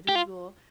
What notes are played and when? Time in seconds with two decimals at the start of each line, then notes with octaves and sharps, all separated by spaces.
0.09 G4
0.15 F4